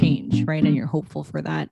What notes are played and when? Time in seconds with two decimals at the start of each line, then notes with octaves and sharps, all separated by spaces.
0.02 C#3 F3 A#3 C#4
0.31 A#2 G3 B3 D4
0.62 D#3 G3 A#3 D4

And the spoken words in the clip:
change, right? And you're hopeful for that.